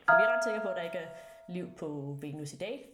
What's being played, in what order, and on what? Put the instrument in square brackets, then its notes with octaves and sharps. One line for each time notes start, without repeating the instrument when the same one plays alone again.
[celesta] E5 F5 A#5 D#6 F6 G#6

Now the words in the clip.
For vi er ret sikre på, at der ikke er liv på Venus i dag.